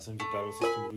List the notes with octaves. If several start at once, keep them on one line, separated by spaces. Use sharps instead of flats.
A3
F4 A#4 G#5 B5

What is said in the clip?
jsem vyprávěl, co s tím budu